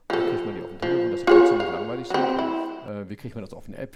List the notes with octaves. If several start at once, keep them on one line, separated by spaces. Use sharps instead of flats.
F3 A4
F3
F4 G#4 C#5
F5
F#3 C4
E4